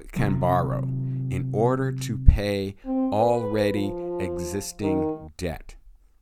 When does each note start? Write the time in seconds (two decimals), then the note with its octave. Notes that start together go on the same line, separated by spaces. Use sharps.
0.16 C3 D#3 F3 F#3
2.85 C4
3.20 B4
3.75 F3
4.81 D#3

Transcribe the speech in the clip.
can borrow in order to pay already existing debt.